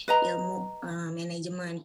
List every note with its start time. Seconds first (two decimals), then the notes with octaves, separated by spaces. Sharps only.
0.08 B4 D#5 A#5